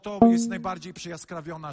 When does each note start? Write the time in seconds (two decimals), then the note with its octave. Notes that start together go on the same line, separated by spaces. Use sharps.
0.22 A#3